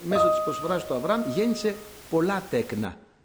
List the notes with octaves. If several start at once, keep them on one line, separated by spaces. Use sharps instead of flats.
D#5 D#6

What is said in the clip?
μέσω της προσφοράς του Αβραάμ γέννησε πολλά τέκνα